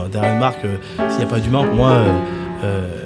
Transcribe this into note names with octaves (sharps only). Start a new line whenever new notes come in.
D4 F#5 B6
A3 C#4 G4
A1 G#3
D#4 F#4 G#4 A#4
F#2 F3 G#5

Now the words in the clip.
hein. Derrière une marque, euh, s'il n'y a pas d'humain, pour moi, euh,